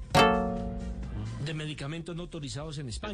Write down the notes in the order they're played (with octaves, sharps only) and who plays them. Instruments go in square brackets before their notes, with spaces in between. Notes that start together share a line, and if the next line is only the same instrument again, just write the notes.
[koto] F#3 A#3 A4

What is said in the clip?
De medicamentos no autorizados en España.